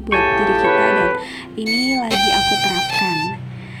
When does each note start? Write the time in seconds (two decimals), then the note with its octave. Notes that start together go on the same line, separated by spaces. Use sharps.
0.12 A2 C#3 G4 G#5 A5 C#6
0.64 B4 C#5
1.67 C#7
2.10 G5
2.91 A5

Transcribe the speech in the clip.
buat diri kita dan ini lagi aku terapkan.